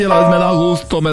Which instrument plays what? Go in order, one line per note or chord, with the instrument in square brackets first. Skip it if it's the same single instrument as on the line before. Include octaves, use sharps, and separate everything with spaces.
[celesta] C#5 E5 A#5 D6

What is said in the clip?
y a la vez me da gusto. Me